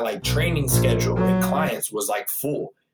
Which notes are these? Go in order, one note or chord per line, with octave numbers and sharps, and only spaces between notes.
B1
A#1
F#3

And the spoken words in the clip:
like training schedule and clients was like full.